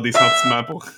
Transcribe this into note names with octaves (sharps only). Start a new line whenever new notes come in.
E5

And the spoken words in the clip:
des sentiments pour